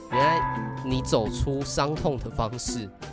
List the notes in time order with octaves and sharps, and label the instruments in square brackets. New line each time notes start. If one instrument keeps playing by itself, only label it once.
[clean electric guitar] C3 D#3 C#5 A5 B5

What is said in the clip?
原来你走出伤痛的方式，